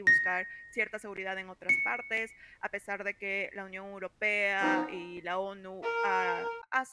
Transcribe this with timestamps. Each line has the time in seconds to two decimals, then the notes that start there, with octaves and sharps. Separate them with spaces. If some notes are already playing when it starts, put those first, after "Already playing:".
0.07 A#6
1.69 C#7
4.61 F3 B3 C#4 D#4
5.83 A#4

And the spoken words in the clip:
buscar cierta seguridad en otras partes, a pesar de que la Unión Europea y la ONU ha